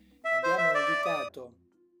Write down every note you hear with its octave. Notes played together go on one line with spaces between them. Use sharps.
E5
C5
E5
D5
D#6